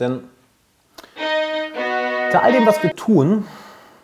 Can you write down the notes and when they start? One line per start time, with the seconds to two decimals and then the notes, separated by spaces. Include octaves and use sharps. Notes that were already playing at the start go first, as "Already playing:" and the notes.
1.19 D#4 D#5
1.76 B3 F#4 D#5
2.47 D#4